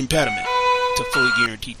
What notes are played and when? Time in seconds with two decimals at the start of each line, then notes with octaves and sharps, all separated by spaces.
0.12 F#5
0.44 B4
1.13 F6